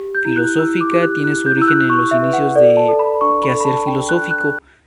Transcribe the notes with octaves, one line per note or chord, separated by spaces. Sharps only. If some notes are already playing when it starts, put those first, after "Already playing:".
Already playing: G4
G6
E4
F#6
E4 E6
D6
G4
F#6
E4 F#6
G6
E4 E6
F#6
G4 C#6
E5
B4
F#5
A4 D5
A5
A4
B5
D4 C#6
B5
A4
B5
A5
D4 G5
F#6
D4
F#6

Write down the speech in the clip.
filosófica tiene su origen en los inicios de quehacer filosófico